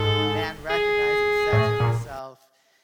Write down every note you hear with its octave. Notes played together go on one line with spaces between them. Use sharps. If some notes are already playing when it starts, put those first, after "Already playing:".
Already playing: G#2 A4
G#4
A2
A#2